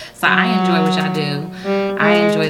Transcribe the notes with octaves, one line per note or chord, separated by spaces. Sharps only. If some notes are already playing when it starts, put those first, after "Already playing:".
F#3
G3
G#3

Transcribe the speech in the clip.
So I enjoy what y'all do. I enjoy